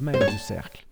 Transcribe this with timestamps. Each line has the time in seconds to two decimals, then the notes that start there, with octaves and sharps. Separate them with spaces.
0.14 C5
0.21 C#5
0.28 A5